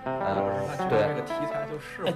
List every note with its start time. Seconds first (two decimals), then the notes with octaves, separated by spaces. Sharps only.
0.06 C3
0.21 G3
0.36 G2
0.79 F#3
0.92 D3
1.30 E4
1.52 E5